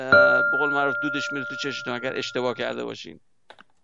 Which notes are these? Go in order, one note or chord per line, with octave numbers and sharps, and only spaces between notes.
D5 F6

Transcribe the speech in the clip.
به قول معروف دودش میره تو چشتون اگر اشتباه کرده باشین.